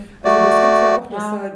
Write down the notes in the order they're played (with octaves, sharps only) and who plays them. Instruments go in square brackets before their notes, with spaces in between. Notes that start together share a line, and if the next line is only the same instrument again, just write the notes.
[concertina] A3 F#4 D5